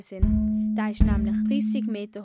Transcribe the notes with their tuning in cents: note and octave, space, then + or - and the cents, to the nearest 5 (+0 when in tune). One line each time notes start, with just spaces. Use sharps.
A3 -45
A3 -45